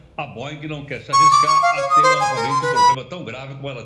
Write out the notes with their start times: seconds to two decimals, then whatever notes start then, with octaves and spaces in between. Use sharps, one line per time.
1.13 C#6
1.31 D6
1.47 C#6
1.62 F5
1.77 C#5
1.90 D#6
2.03 C5
2.20 G#5
2.35 A#4
2.50 C6
2.62 B4
2.75 B5